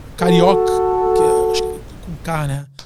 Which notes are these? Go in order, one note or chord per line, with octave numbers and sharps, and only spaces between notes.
F#4 A4